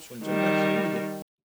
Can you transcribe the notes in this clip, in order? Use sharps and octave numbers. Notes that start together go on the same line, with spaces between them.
D#3 G3